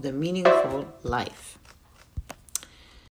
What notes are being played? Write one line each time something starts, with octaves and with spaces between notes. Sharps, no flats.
E4 F#4 C5 D5 E5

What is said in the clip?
the meaningful life.